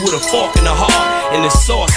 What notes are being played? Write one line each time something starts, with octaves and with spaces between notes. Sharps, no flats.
G#3 B3 E4
C4 F4 A4
G#3 C#4 F4
E4 G#4 C#5